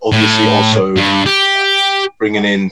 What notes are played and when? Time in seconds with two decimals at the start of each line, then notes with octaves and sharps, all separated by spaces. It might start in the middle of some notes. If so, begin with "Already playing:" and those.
0.12 A2
0.96 G2
1.26 G4